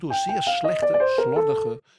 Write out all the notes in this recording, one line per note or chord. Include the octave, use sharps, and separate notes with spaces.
G5
G5
F5
D#5
D5
D5
C5
A#4
A4